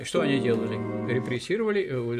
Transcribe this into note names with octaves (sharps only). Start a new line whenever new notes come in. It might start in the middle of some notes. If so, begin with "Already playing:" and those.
A2 G3 A3 A#3 D#4 F#4 C5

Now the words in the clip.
и что они делали? Репрессировали